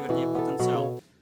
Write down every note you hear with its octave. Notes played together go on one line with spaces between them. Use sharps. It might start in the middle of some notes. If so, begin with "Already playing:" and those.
Already playing: B3 A4
B2 E3
B3 A4
B2 F#3
C#3